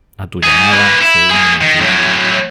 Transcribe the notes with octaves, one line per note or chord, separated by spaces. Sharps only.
G#2 G#4
A#3 B4
E4
A#3 G#4
D#3
A2 F#3